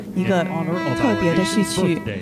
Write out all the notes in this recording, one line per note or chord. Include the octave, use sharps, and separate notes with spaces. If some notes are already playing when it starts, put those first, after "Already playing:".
F#3
E4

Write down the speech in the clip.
一个特别的序曲，